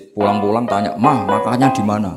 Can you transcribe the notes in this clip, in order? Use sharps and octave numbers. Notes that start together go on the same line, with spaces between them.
A#3 B3 F4
D#5 F5
C4 G4 G#4
F#3 B4
E4 G#4 C5 G5